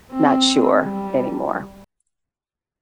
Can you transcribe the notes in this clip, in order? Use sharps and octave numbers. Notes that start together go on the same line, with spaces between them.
C4
G3